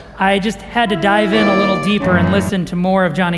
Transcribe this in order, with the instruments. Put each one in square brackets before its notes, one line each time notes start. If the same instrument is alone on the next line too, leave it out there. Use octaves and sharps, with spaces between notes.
[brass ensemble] E4
[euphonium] D#2 [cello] D5
[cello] F#2 A2 [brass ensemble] E3 D#4 [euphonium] C#4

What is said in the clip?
I just had to dive in a little deeper and listen to more of Johnny